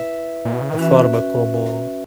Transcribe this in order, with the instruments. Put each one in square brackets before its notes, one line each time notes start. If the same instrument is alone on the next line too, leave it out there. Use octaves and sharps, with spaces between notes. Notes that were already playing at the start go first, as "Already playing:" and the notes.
Already playing: [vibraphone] E4 B4 E5
[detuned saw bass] A#2
B2
C#3
D#3
[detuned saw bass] E3 [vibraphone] C#4 F#4 B4 E5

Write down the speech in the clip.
a forma como